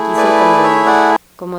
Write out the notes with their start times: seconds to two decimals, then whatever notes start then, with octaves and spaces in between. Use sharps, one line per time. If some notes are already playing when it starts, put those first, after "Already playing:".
Already playing: A3 E4 G#4
0.17 B4 D5
0.63 C#5 E5
0.86 D5 F#5